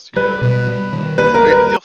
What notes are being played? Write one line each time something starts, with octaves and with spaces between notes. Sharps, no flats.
G3 B4
B2
G3
D#3
A#3 B4
A#4
G3
B4